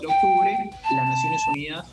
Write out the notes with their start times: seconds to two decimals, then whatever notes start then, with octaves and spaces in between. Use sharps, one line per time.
0.08 G5
0.84 A5